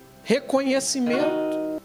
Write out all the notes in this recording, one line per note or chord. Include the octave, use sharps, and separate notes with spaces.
D#3
F#4
D#4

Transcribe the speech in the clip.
reconhecimento